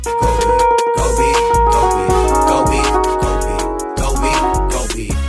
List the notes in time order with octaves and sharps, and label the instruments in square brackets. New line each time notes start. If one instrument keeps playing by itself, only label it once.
[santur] A#4
B4
A#4
B4
A#4
A#4
A#4
B4
A#4
A#4
A#4
G#4
F#4
A#4
F#4
G#4
D#4
C#4
D#4
F#4
G#4
F#4
E4
C#4
D#4
E4
F#4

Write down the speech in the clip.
go be, go be, go be, go be, go be, go be, go be.